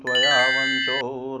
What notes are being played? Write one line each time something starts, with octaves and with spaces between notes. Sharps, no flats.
A6
F#7
B6
G6
C7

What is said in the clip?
त्वया वंशो